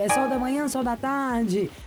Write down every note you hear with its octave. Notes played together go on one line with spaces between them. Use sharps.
D#3 D5 G#5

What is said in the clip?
É sol da manhã, sol da tarde.